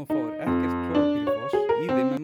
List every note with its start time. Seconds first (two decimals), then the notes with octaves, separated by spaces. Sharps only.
0.10 D#4
0.47 F2
0.95 D4
1.27 C#5
1.53 G#4
1.69 A#4
1.89 C4